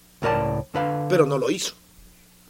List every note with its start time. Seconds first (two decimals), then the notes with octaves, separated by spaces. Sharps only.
0.22 C#2 A2 A#4 D5 A5
0.75 D3 B4 F5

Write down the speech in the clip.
pero no lo hizo.